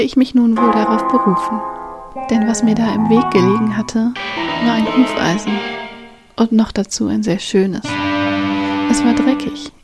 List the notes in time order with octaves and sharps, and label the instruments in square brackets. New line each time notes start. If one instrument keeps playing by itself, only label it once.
[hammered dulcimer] E3 F3 G#3 C4
[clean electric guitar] C4
G#3
E2
A2
E2
F#4
B2
[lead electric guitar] G4 C#5 [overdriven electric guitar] B4 G5
[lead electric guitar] E2 [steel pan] E4 A#5
[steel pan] D4 A#5 [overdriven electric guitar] D#4
[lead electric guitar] G#3 [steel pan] A4 C5 E5
[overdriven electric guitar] A#3 [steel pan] G4 [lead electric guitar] F5 F#5
[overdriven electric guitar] D4 B4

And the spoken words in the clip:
ich mich nun wohl darauf berufen. Denn was mir da im Weg gelegen hatte, war ein Hufeisen. Und noch dazu ein sehr schönes. Es war dreckig,